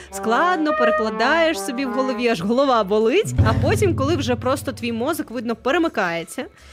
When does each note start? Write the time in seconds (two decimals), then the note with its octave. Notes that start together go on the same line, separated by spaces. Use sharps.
0.11 G3
0.68 D#5
1.03 A3
1.53 G3
1.83 G#3
3.38 F#2 A2 C3